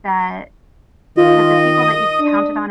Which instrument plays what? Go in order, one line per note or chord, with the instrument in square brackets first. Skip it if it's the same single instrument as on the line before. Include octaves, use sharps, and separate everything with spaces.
[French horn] D#3 [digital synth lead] F4 [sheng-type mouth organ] D#5
[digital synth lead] D#6
[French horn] D4